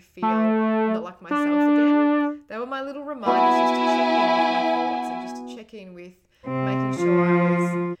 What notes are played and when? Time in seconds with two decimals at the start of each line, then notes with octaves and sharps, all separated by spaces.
0.22 A3
1.31 D4
3.26 B3 E4 F#4 E5 G#5
6.46 C3 C4
7.00 F3 F4